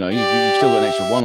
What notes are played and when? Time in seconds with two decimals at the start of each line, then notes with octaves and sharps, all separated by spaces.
0.14 G4 D5
0.61 E5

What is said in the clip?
know, you've, you've still got an extra one